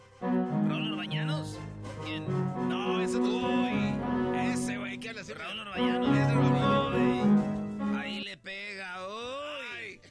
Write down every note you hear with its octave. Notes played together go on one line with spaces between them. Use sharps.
F#3 B3
D#3 G#3
D#3
D#3
G#1 G#2
D#3
C#3 F#3
F#3 B3
F#3 B3
F#3 B3
F#3 B3
G#1 F#2 C#3 G#3 C#4
F#3 B3
F#3 B3
G#1 F#2 C#3 G#3 C#4
F#3 B3
G#3 C#4
F#3 B3
D#3 G#3
G#3 C#4